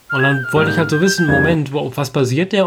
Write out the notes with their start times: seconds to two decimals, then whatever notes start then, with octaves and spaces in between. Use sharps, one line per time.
0.10 F6
0.19 G#6
0.32 G6
0.43 F6
0.56 G#2 G3 A#3 D#4 F6
0.67 G6
0.80 F6
0.91 G6
1.05 G6
1.17 G6
1.28 F2 D3 G3 A#3 D#4 G#6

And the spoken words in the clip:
Und dann wollte ich halt so wissen, Moment, wo, was basiert der?